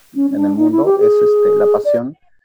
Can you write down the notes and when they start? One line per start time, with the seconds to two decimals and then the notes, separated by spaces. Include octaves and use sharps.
0.15 C#4
0.30 C#4
0.37 D4
0.57 D#4
0.72 E4
0.86 G4
1.00 G#4
1.85 D5